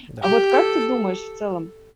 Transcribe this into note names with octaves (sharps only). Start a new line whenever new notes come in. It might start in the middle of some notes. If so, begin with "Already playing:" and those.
G4
A4